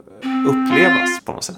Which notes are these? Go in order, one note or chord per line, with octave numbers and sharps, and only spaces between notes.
C4
F4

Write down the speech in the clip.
upplevas på något sätt.